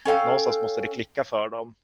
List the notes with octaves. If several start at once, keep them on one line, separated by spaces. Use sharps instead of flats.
C#4 A4 F5 G5